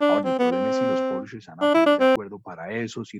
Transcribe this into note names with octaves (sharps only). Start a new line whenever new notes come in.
D4
C4
B3
C4
D4
E4
D4
C4